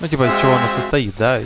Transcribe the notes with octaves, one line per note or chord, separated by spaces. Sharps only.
G#3 C4 F4 F#4 E5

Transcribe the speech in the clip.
Ну, типа, из чего она состоит, да?